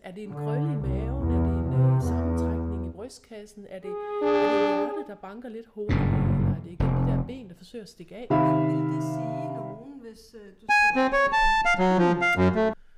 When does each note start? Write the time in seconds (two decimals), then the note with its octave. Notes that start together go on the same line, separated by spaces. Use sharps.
0.28 D3
0.82 C2
1.19 E2
1.70 C3
2.04 E2
3.87 G#4
4.22 D4
5.89 F#1 G2 A#2 C#3
6.80 F1 C3
8.30 C3 D#3 E5 F5 B5
10.69 G#5
10.96 C4
11.13 C#5
11.33 A5
11.65 F5
11.78 F#3
11.98 F3
12.22 F5
12.37 F#2
12.55 A3